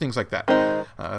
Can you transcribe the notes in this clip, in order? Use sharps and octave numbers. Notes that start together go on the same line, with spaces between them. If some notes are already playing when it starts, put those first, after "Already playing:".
D#3 G#3 C4 D#4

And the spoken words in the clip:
things like that. Uh,